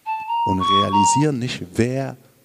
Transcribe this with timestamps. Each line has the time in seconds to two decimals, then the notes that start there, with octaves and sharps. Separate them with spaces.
0.06 A5
0.27 A#5
0.59 C#6
0.92 A#5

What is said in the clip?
Und realisieren nicht, wer